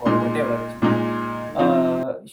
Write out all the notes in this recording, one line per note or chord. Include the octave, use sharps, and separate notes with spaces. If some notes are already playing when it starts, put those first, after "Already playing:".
A#2 G#3 D#4 C6
A#2 G#3 D#4
F3 C4 D#4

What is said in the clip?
or whatever she'll be like uh,